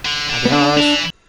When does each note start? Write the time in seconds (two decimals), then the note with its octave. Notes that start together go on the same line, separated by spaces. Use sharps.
0.05 D3
0.29 D3
0.45 B3
0.52 D3 D4
0.76 E3 D4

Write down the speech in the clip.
Adiós.